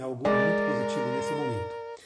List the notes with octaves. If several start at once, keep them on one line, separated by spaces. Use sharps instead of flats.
G#3 A#4 D5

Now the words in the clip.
algo muito positivo nesse momento.